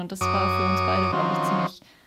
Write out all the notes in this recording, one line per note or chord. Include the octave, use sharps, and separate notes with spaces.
F#2 C#5 D6 D#6
D#3 F3 F#3 C4 C#4